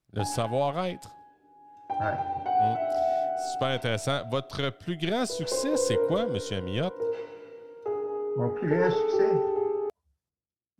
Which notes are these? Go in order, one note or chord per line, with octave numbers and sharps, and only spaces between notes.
G#5
G5
G5
F#5
E5
B4
C5
B4
A#4
B4
A#4
G#4
A4
G#4
G4
G#4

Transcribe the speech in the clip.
Le savoir-être. Ouais. Hum. Super intéressant. Votre plus grand succès, c'est quoi, M. Amiotte? Mon plus grand succès?